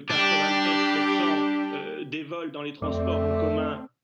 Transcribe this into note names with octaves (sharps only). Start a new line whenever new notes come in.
G3 D4 G4
F2 A3 C4 D5